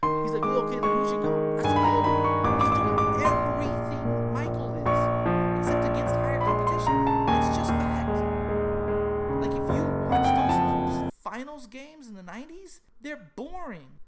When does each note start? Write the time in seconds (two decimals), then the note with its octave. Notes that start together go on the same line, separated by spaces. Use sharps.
0.03 D#3 C6
0.43 G#3 D6
0.83 G#3 C#6
1.24 D#3
1.64 G2 G#5
1.76 B5
1.84 A#5
2.04 D#3 B5
2.24 C#6
2.44 A1 D6
2.61 D6
2.72 D6
2.84 G#3
2.98 D6
3.25 A#1 C6
3.65 A#1
4.05 A#2
4.45 A#1
4.86 A#1 C#6
5.26 F3
5.67 A#1
6.06 A#1
6.41 B5
6.46 G#3 C6
6.67 C6
6.87 C#3 A#5
7.07 A5
7.27 D#2 G#5
7.68 D#2
8.08 G#3
8.48 G#3
8.88 G#3
9.28 C#3
9.69 F#1
10.10 F2 F#5
10.24 G5
10.37 G#5
10.49 F3 A5